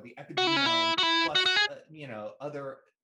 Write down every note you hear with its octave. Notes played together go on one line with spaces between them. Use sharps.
F#4
E4
C#4
E4
F#4
E4
F#4
F#4
G#4